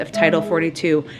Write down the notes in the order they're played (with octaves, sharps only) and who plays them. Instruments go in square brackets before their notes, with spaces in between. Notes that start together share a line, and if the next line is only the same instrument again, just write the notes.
[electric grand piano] G#3 [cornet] E5
[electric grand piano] G#4